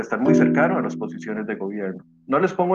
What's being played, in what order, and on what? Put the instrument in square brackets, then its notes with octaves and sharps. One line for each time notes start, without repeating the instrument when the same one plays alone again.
[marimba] E3 B3 D#4 F4 G4 D5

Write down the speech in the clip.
estar muy cercano a las posiciones de gobierno. No les pongo